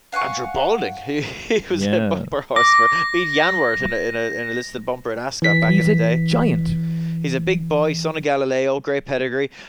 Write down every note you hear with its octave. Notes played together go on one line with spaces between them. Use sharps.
F5 F#5 G#5 C#6
D6 A#6
E3 B6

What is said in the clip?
Andrew Balding, he, he was Yeah. a bumper horse for beat Janwart in a, in a in a listed bumper in Ascot back He's in the day. giant. He's a big boy, son of Galileo, great pedigree.